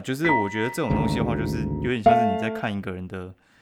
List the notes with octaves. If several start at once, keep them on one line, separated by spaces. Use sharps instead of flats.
A#5 B6
G#1 D2 C#3
A3 F5